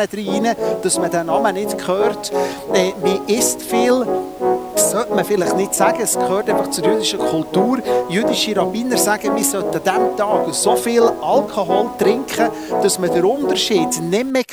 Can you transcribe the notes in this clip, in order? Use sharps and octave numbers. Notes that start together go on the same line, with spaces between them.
E2 D#3 F#3 C#4
F#2 E3 A3
G#2 F#3 C#4 E4
C#3 G#3 C#4 G#4
F#2 C#3 G#3
E2 C#3 G#3
B2 F#3 C#4 G#4
F#2 D#3 A3 E4 B4
B2 F#3 C#4 G#4
B2 G#3 B3 D#4
C#2 C#3 F#3 C#4 F#4
D#3 G#3 C#4 F#4
A2 F#3 B3 F#4
A2 E3 G#3 D#4
F#2 E3 G#3 C#4 G#4
D#2 C#3 G#3 B3 E4
D#3 F#3 B3 E4
B2 F#3 B3
D#3 F#3 A3 C#4
A2 G#3 D#4 A4
B2 A3 D#4
D#2 D#3 F#3 B3
B2 G#3 B3 F#4 B4
F#2 E3 G#3 D#4
C#2 B2 F#3
E2 B2 F#3 B3 E4
G#2 F#3 A3 C#4
E2 D#3 G#3
C#3 G#3 B3 F#4
C#3 F#3 B3 E4
B2 F#3 B3
B2 A3 E4 G#4
D#2 D#3 G#3
F#2 C#3 G#3 B3 E4
D#3 G#3 B3 F#4 A4
D#3 A3 D#4 G#4
B2 F#3 B3 E4 A4
D#2 C#3 E3 B3
D#2 D#3 F#3 A3
A2 F#3 B3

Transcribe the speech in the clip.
rein, dass man den Namen nicht hört. Äh, man isst viel sollte man vielleicht nicht sagen, es gehört einfach zur jüdischen Kultur. Jüdische Rabbiner sagen, wir sollten an diesem Tag so viel Alkohol trinken, dass man den Unterschied nicht mehr